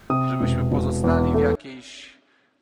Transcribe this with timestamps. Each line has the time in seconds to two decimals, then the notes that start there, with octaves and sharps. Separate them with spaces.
0.10 C3 D#6
0.40 E1
0.72 E1
1.04 E2
1.34 A3